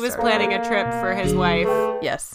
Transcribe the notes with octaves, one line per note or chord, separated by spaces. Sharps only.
A#3 A4 F5 A#5
B2
G1 D3 F#3 G#4
A3 B4 G5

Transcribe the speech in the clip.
was planning with. a trip for his wife yes,